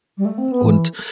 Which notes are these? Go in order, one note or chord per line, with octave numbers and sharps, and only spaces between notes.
G3
A3
C4
B3
E3